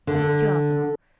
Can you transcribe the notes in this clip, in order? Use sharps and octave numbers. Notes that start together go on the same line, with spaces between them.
D3